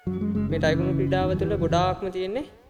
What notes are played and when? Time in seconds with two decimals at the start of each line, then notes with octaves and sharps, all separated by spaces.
0.07 F#2 F#3
0.21 G#3
0.35 F#1 G#3
0.49 D#3
0.63 C#3 E3
0.93 F#1
1.21 E2 D#3
1.33 F#3
1.41 E3
1.51 F#1
1.59 F#3
1.71 E3